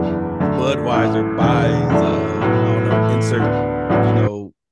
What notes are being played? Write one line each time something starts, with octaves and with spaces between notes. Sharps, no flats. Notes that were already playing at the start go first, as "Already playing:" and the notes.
Already playing: F#1 E2 E3 B3 D4
F#2 D3 A3
A1 A2 A3 E4
E1 E2 D3
F#2 E3 A3 D4
B1 A2 F#3 B3
A2 E3 A3 E4
D2 D3 B3
A1 A2 F#3 B3 D4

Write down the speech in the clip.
Budweiser buys uh I don't know insert you know